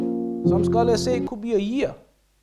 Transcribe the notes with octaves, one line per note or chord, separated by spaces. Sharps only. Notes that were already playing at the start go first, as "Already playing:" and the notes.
Already playing: F3 A#3 C#4
F2 C3 F3
F#3 C#4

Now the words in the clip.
Some scholars say it could be a year.